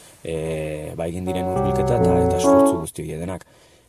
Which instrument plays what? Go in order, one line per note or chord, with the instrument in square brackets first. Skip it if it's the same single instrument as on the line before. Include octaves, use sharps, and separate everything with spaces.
[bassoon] F#3
[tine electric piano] C2 G4
[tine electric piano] A#1 F2 [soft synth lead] A4
[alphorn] C#4 [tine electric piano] E4